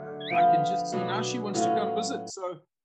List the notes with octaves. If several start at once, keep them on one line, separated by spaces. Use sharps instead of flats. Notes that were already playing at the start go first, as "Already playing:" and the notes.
Already playing: D3 F#3 A3
F3 B3 F4
B2 F#3 B3 D4
A2 F#3 C#4 F4